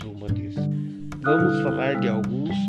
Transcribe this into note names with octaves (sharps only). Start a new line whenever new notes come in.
E4 A4 F5 D#6 F6 F#6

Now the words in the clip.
humanistas. Vamos falar de alguns